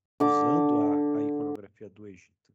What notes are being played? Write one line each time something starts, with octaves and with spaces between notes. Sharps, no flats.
D3 D6